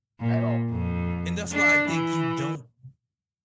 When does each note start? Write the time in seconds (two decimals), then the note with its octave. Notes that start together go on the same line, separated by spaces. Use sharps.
0.20 A#2
0.70 F2
1.52 D4
1.88 E3